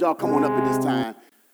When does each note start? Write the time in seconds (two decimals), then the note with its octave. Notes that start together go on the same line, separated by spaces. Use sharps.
0.20 C3 G#3
0.52 C3